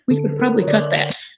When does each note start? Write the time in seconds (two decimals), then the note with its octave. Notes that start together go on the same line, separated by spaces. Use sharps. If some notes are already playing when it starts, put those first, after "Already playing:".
0.11 D3 A4
0.39 D3 A#4
0.62 C#5
0.67 D3 D5
0.96 D3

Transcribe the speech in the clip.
We could probably cut that.